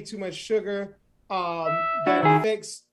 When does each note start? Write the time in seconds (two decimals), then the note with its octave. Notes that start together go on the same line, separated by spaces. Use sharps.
1.65 E5
2.06 D4 E4 F#4
2.23 D#3 E4 G#4